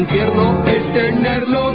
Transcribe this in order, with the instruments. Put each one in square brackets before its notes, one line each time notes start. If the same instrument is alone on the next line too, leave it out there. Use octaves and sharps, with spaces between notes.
[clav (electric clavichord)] F#2 [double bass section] F#3
[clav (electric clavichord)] F3
F#2
F3
C3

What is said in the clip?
infierno es tenerlo